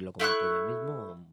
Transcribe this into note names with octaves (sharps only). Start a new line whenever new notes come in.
A3 E4 C#6 F#6